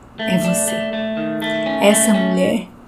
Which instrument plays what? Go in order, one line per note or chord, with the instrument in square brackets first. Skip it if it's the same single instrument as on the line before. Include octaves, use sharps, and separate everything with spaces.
[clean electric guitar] A3
D4
A3
A3
D#3
A3
C#4
A3
C#4